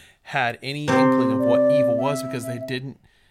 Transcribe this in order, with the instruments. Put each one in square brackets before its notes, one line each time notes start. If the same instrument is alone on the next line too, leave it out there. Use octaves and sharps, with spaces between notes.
[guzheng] C3 C4
[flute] D5
E5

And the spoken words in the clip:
had any inkling of what evil was because they didn't